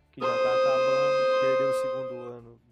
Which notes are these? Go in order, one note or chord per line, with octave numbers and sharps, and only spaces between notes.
C5 D#6